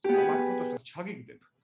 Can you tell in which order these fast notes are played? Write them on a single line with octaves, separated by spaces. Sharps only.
G4 B3 G#4 B4